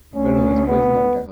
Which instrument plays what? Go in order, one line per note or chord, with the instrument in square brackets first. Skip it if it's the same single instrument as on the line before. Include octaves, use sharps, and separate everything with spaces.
[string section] D2 [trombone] C#4
[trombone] B3